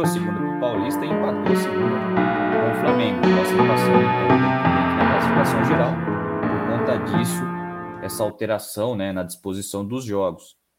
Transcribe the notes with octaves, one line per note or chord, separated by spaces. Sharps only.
F3
D3
G2
G#3
F#3
A2
B1
A3
B3
F#3
B2
B2
C3
F2
F#1
F3
E3
G#2
A#1
A3
F3